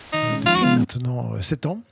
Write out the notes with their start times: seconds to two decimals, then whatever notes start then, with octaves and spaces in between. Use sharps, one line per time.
0.13 D#3 D#4
0.29 G#3 C#4
0.46 F3 F4
0.55 F#4
0.62 G#3 B3 F4